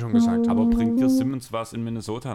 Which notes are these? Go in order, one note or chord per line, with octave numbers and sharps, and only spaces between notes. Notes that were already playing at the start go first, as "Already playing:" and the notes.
A#3
A#3
C4